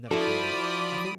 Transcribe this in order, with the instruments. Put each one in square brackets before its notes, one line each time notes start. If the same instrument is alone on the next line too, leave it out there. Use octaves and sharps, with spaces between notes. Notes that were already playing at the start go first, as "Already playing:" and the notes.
[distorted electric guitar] F3 [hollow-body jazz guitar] E4 F#4 A4 [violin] D5 [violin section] B5 D#6